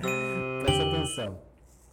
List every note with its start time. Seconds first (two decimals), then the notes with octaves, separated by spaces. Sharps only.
0.04 C3 E6 D#7
0.68 E2 D3 D4 G4 F#7 G7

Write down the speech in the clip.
Presta atenção.